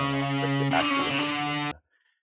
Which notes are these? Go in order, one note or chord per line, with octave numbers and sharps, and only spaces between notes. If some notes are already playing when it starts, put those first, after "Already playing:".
Already playing: C#3
C#3
D3
C#3
D3
C#3
D3